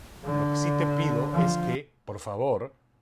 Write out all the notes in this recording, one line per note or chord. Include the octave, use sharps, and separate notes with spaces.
D3
F3